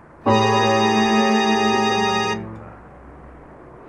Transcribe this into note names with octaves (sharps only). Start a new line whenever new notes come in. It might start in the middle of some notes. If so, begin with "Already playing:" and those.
A2 A3 G4 G#4 C#5 A#5 B5 D#6